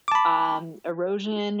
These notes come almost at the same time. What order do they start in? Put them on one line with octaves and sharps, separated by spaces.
D6 A5 B5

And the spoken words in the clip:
um, erosion